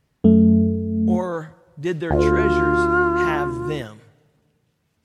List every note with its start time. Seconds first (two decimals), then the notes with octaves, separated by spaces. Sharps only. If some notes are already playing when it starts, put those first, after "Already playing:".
0.24 F#2 A3
2.10 D2 F4